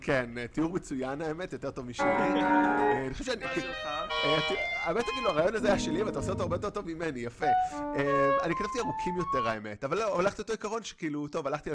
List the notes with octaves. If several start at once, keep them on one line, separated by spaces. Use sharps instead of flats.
D3 F#3 G3 C#4
A#4 C5
A3 A#3 D4
G#3 G4
A#3 G#4 D#5 A#5
C4 C5
D#5 D#6
A#4 D#5 G5 B5 C#6
F5
G#5 C6
B1 G#3 A3 B3 D#4
G#1 E2 G#2
F#5
D4
C#5
C6
A5
C#6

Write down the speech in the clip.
כן, אה, תיאור מצוין האמת, יותר טוב משלי. אה, אני חושב שאני... מה שלך? אה, האמת כאילו הרעיון הזה היה שלי ואתה עושה אותו הרבה יותר טוב ממני יפה. אה, אני כתבתי ארוכים יותר האמת אבל לא הלכתי אותו עיקרון שכאילו טוב הלכתי על